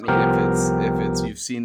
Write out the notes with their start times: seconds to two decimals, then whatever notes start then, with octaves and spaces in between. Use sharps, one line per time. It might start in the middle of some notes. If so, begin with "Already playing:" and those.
0.08 C2 F3 B3 G4 A#4 G5